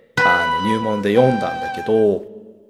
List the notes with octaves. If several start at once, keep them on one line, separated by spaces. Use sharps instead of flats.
B4 B5
G5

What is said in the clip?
あの入門で読んだんだけど